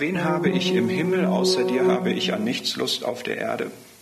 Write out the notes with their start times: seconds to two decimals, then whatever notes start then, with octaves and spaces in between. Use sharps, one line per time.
0.15 F3
0.46 F#3